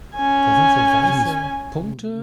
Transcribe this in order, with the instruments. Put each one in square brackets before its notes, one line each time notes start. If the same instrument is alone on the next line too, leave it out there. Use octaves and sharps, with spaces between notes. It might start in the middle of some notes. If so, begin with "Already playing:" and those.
[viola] C#4 G#5